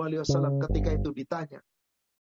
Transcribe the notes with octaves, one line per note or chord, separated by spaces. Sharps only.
C#3
G1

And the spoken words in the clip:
Alaihi Wasallam ketika itu ditanya,